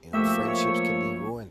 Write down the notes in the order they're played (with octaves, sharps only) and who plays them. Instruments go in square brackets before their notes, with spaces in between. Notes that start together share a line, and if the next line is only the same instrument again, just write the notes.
[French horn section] F3 A#3 [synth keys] A3 [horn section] F#4 G4 E5
[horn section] C#5